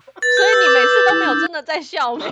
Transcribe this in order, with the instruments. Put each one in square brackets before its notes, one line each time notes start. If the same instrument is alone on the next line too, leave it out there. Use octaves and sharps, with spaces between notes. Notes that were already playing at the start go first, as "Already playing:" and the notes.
[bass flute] B4 [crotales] A6
[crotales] G6
E6
D6
[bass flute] E4
D4